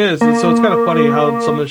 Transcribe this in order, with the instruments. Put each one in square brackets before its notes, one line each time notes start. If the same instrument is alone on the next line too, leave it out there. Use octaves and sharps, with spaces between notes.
[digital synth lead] A#3